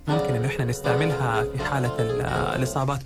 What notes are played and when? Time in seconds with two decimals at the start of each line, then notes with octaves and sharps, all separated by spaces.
0.09 F2 C#3 F#3 B3 D4
0.84 F2 C#3 F3 G#3 B3 D4
0.98 D4
1.10 F4
1.34 G#4
1.59 D2 D3 F3 A3 F4
1.85 F4
1.98 A4
2.09 G#4
2.27 F#4
2.34 B1 A2 F3 G#4
2.53 A4